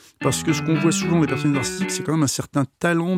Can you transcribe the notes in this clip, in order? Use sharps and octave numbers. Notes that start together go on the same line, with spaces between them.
E2 D4
D3 D4
G3 E4
E2 F#4
D3 F#4
F#3 D4
F#3 D4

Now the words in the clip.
Parce que ce qu'on voit souvent les personnes narcissiques, c'est quand même un certain talent